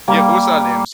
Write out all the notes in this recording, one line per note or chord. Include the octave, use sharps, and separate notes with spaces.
G3 A#3